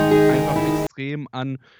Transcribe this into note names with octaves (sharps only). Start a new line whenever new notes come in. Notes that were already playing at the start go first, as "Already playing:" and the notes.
Already playing: D#3 G#3 D#4
G#4
A#4
E4